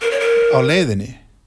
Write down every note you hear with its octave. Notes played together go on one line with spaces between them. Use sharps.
A#4
C#5
A#4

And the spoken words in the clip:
á leiðinni